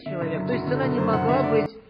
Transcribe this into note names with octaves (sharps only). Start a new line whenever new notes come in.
D3 E5
F#1
F#2
F#1 F#4
D3
A4
F#1
F#2 C5
F#1 F#5
D3 E5
D5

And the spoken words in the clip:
человек. То есть, цена не могла быть